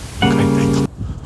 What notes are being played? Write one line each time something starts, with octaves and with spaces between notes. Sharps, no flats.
C#3 G3 A#3 F#5